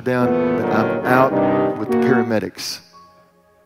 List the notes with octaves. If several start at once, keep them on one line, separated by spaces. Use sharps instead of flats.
E2 A#2 F3 A3 B3
G1 A#2 D3 D#3 F#3
F#1 D#3 F#3
G2 C3 D#3 G3 D4 D#4
A#3 F#4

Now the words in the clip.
down, but I'm out with the paramedics.